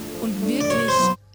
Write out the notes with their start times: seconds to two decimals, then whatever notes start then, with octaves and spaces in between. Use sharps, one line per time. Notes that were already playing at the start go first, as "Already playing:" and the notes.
Already playing: F3 A3 D4
0.14 F3
0.42 A3 D4
0.60 D5
0.70 B2 C#5
0.88 C5
0.98 F#3 B3 E4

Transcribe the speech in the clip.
und wirklich